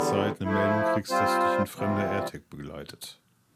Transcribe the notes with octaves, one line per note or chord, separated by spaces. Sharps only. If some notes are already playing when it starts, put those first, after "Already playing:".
Already playing: E2 D3 G3 B3
F3 A3 E4
G3 C4 F4 C5
C3 E3 G3 C4 F4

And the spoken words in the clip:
Zeit eine Meldung kriegst, dass dich ein fremder AirTag begleitet,